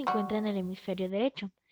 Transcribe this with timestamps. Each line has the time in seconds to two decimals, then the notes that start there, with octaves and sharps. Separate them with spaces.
0.07 G3 F#4